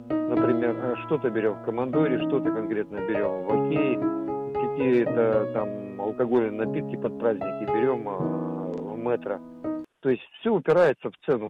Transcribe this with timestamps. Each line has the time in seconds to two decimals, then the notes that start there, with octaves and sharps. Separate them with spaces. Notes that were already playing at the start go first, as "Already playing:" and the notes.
Already playing: A#2 B3
0.10 D#4
0.37 A#2 A#3 D#4 E4
1.93 E3 A#3 C#4 D#4
2.20 D#4
2.45 E4
2.97 A#4
3.15 D#5
3.23 C#5
3.49 C#3 G#3 C#4 G#4
3.76 D#4
4.02 E4
4.28 G#4
4.55 G#4
4.80 B4
5.06 B2 A#3 D#4 D#5
5.33 C#5
5.58 D#5
6.63 C#3 G#3 C#4
7.41 E5
7.68 G#4
8.19 E3 B3 D#4
9.64 D#4